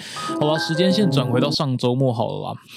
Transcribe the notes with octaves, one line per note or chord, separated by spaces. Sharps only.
D#6
E4
G#5
G6
C5
C3
C#3
B2
D#3